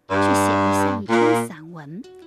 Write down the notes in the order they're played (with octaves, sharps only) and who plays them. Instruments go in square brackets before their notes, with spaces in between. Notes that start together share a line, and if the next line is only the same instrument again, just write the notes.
[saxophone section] G2
A#2